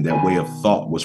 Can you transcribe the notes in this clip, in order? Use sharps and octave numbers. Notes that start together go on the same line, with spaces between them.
B2 D#3 G#5 B5